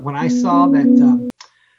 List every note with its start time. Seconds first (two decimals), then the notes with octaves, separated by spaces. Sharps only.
0.21 B3
0.52 C#4
0.83 B3